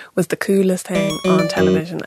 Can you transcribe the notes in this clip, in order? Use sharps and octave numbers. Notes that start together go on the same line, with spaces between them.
G3
C#6
F#3
D5
F#2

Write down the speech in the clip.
was the coolest thing on television.